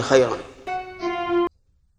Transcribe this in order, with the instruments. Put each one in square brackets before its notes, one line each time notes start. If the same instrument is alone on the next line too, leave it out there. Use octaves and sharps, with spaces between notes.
[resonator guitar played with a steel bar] F#4 F#5
[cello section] F4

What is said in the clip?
خيرا.